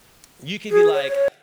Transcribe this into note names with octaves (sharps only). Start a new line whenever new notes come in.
G#4
C#5
C#5